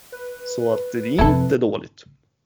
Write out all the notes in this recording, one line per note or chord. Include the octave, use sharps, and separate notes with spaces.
B4
F2 C3 E4 A4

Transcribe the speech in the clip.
Så att det är inte dåligt.